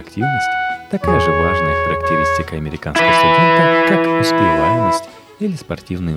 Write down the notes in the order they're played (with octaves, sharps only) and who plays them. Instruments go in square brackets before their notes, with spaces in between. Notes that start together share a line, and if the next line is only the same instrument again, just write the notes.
[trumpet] F#5
[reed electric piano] E2 G#4 [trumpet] C#5
[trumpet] C#5
[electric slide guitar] E4 B4